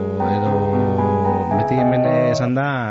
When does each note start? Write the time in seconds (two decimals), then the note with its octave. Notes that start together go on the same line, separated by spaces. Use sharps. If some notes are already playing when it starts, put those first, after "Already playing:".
Already playing: G#3
0.20 B3 G5 A#5
0.46 C#2
0.73 B2
0.98 G#3 G#5 B5
1.25 B3 G5 A#5
1.51 C#2 E5 G#5
1.78 B2 D#5 G5
1.96 D#5
2.04 D#3 C#5 E5